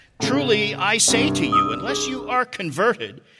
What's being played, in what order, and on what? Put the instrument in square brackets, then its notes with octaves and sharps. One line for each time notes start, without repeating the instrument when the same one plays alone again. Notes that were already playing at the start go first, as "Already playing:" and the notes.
[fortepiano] A2 C#3
C2 G2
[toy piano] D#6 E6
D4 G#4